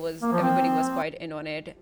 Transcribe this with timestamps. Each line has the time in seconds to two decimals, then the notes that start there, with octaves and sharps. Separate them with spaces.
0.22 A#3
0.32 F3
0.42 C4